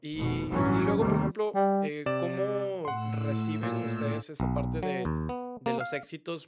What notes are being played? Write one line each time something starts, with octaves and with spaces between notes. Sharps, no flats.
F1 B2
A1 G2 E3 F#3 C#4
D#2 C3 D#3 G3 A3
G3
C3 D5 E7
A2 F#5 C6 E6
A#2
B1
F#3
D#2
B3
A#3
F5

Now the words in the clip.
Y, y luego, por ejemplo, eh, ¿cómo reciben ustedes esa parte de, de los éxitos?